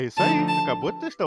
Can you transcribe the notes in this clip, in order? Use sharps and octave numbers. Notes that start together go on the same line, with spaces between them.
D3 F3 A3 D#4 A5
A5